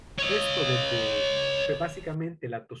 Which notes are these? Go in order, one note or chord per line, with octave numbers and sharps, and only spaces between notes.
C#5 D#5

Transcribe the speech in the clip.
Esto desde, pues básicamente la,